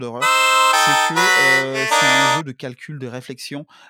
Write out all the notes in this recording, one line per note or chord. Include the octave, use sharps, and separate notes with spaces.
D#4 C5 E6
D#4 A4 G5
F#3 B4 B5
A3
A#3 D4 D#4